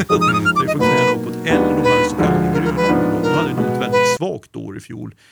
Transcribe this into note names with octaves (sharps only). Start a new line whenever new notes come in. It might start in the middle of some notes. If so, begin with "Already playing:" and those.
F2 F3 G#3 D#4 D#6
D#6
F6
D#6
F6
D6
D#5
B2 F#3 A#3 D#4 B4
D#2 D#3 G#3 B3 D4
B4
D2 D3 F3 G#3
A#4
A#4
B4
G#2 F3 B3 D4
A#4
B2 G#3 B3
B4